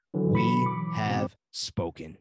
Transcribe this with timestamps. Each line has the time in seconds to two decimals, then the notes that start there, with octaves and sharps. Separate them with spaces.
0.14 D3 E3 F#3
0.32 B2 F#3 B5 C#7
0.65 E3 D6
1.06 B2 C4